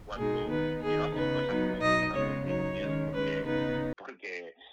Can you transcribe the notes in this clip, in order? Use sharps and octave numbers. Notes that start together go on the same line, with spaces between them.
B2 G#3 D#4 G#4
D#3 B3 D#4 B4
D#3 B3 D#4 G#4
C#3 B3 D#4 B4
F#3 B3 D#4
B2 F#3 D#4 D#5
C#3 G#3 B3 C#5
F#3 D#4 C#5
D#3 G#3 C#4
D#3 G#3 C#4 B4
C#3 B3 D#4 B4